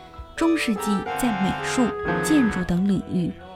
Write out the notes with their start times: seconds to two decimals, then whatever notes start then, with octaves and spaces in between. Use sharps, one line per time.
0.37 A4 D5 D#6
0.76 G4 G#4 G#5 A#5 E6
1.06 D3 C4 A#4 F5 F#5 G#5
1.60 G#4
2.05 D3 D#3 F3 F#3 B3 G#6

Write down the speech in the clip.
中世纪在美术、建筑等领域